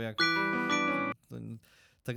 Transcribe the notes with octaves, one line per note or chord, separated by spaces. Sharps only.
E3 D6 F#6 B6 D7
G3
B3
D4 D6 F#6 B6 D7
C#4